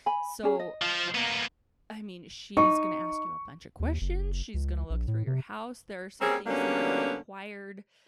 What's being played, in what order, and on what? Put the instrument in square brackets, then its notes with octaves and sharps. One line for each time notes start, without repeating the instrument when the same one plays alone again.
[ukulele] G#5 B5
C#4 G#4
D#5
[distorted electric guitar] F3
A#3 B3
[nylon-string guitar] D#4 [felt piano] C#6
[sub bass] D#2
F#1
C#2
A#1
A2
C3
[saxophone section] G3 A#3 C4 C#4 G#4
D3 F#3 G3 A#3 B3 C#4